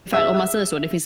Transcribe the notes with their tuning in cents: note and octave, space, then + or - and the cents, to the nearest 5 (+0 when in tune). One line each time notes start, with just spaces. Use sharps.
G#4 -30 E5 +0